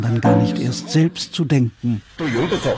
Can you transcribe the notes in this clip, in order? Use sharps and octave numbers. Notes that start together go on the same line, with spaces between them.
F3 A3 C#4 D4 B4 C#5